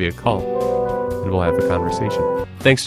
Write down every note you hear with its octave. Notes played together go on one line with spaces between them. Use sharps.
B2 G3 B3
C5
B4
F2 C3 G3 C4 B4
A4
B4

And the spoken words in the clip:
you a call, and we'll have a conversation. Thanks